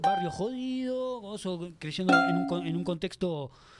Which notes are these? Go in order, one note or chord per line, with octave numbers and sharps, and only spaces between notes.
G5
C#4 E5 F5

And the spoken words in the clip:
barrio jodido, gozo, creyendo en un, en un contexto